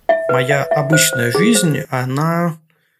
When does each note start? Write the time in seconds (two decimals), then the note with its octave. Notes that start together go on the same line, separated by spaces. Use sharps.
0.09 E5
0.29 B4
0.51 E5
0.71 E5
0.93 C5
1.13 C5
1.35 G#4
1.55 C5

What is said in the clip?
моя обычная жизнь, она